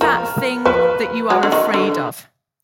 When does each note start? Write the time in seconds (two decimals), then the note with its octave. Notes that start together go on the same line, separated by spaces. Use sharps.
0.01 F3 A#4
0.65 F3 B4
1.30 F#3
1.43 D3
1.52 D#3
1.74 D3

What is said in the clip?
that thing that you are afraid of.